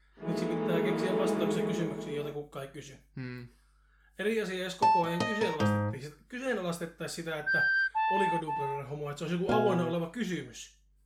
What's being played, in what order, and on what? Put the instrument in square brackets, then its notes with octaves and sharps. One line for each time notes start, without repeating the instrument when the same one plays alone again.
[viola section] E3 F#3 G#3 A#3 D#4 A4
[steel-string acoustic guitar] A5
D#5
D#5
A#4
G#2
[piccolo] G6
A5
A5
[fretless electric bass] B2 [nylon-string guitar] F5 G#5